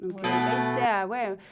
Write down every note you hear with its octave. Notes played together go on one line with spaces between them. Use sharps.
B2 A3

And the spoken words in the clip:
Donc Ouais. euh, pas hésiter à ouais,